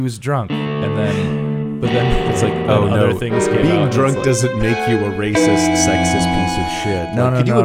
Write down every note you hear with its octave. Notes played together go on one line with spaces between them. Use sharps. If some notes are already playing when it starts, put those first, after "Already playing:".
D3 A3
E2 A#3 F#4 G4
D#3 G3 D#4 F#4 G#4 A#4
C4 F#4
C5
A3 F#5 G#5
F2 D#4 E4 B4 F#5 G#5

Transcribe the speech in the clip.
was drunk, and then, but then It's like, like, then oh other no, things came being out. it's drunk like- doesn't make you a racist, sexist piece of shit. No, Like, no, could no, you no.